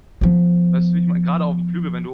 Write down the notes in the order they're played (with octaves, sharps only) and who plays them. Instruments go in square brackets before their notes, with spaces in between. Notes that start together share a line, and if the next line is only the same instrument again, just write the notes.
[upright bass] F3 B3